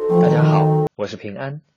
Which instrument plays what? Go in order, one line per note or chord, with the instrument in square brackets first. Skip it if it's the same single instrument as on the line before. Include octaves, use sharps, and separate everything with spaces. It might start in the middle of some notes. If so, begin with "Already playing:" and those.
Already playing: [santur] D#4 F#4 A4 C5
[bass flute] F3 [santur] F#3 A3 C4
[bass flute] D#3
[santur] F#3 C4 D#4